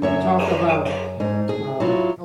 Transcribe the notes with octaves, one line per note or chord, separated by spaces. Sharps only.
F#2 C#5 E5
G#2 D#4
G#4
F#3 E4 F4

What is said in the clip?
we talk about um, a